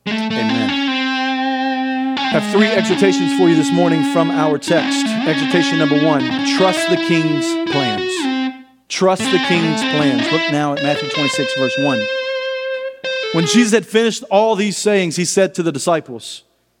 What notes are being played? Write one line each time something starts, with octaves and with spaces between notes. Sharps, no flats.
G#3
A3
A3
C4
C#4
C4
C#4
C4
A3
G#3
A3
A3
D#4
C#4
D#4
C4
C#4
A3
D#4
C#4
C4
C#4
D#4
C4
C#4
D#4
E4
E4
E4
F#4
F#4
C4
A3
C4
C#4
G#3
A3
C4
C#4
D#4
E4
C#5
A4
C5
C5
C5
A4
G#4